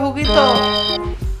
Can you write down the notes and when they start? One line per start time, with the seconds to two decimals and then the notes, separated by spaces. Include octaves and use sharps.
0.25 G#3 D#5 G5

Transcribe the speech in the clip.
juguito.